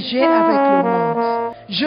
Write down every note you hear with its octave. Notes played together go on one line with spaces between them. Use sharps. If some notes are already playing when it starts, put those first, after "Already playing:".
E4
C#4
A#3
A#3